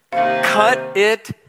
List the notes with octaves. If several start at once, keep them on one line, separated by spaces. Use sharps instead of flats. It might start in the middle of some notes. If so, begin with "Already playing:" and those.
C3 D#3 A#3 G4 F5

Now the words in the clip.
cut it